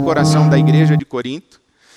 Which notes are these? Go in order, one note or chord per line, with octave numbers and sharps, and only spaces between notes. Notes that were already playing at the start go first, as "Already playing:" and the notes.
Already playing: C#3
D#3
D#3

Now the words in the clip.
coração da igreja de Corinto.